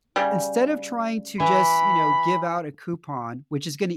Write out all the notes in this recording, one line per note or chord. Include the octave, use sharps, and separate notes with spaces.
C#3 G3
E3 B5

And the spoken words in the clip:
Instead of trying to just, you know, give out a coupon, which is going to